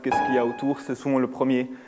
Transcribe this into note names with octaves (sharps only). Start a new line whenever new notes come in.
G#5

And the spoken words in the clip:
Qu'est-ce qu'il y a autour? C'est souvent le premier